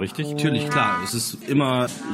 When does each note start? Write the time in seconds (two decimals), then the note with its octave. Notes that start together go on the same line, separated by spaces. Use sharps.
0.21 D3
0.70 B3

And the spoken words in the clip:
richtig? Natürlich, klar. Es ist immer,